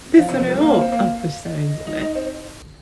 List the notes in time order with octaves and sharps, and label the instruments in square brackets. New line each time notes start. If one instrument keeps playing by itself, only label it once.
[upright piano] F3 [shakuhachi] F5
[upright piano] C3 [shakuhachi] C5
[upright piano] F3
[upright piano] G3 [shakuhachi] A#4
[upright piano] A#3 [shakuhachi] F5
[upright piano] A#3
C4
A#3
[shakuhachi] D#5
[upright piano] D#4
D#4
C4